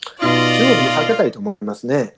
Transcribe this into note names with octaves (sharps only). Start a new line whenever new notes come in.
B2 D#4 F4 D5 D#5